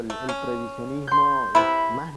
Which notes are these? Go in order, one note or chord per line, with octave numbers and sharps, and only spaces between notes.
A3
C#4
C6 G6
C3 E4 B5